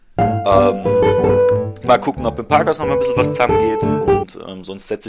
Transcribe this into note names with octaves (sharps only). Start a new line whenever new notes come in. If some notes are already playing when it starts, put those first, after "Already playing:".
A2 F5
G3 B3 F5
A2 B4
A4
B4
G3 B3
A4
B4
A2
G3 B3
D2
D3 A3
D2 B4
D3 A3
D2 A4
D3 A3
G4